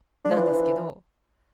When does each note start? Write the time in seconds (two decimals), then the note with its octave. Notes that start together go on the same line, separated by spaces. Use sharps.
0.25 D4
0.31 F3
0.37 E3